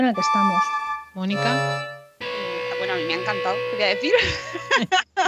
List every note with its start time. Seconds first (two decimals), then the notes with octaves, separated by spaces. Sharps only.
0.16 A5 D6
1.31 C#3 D5 E6
2.21 B4 C#5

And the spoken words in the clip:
en el que estamos. Mónica. Eh, bueno, a mí me ha encantado, ¿qué voy a decir?